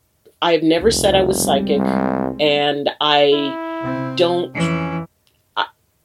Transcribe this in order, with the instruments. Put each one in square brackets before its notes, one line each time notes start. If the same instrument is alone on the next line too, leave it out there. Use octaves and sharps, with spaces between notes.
[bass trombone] F1 [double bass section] C#2
[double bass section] G3 G#3 C4
[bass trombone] C2
[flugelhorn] E4
[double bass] C3 C4
[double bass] F2 [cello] E3 [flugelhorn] C#4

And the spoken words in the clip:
I've never said I was psychic, and I don't. I,